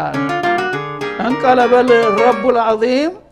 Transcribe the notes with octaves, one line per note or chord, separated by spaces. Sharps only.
D3 C#4
F4
G3 A#3 F4
F#4
D3 G#4
G3 A#3 G#4
D3 A#4
G3 A#3 B4
D3 C5
D5
G3 A#3 C#5
C#5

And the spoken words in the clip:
አለ። እንቀለበል ረቡ ልዓዚም